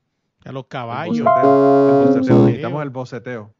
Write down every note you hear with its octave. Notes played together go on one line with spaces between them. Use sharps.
A#3
E5 F5 C6
C#3
C4
C#2 B2